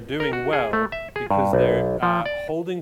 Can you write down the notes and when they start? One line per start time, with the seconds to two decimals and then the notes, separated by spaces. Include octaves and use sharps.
0.20 A#4
0.33 F#4
0.53 G#4
0.73 A3
0.92 E5
1.16 G#4
1.31 G2
1.53 B1
2.03 F3
2.26 D5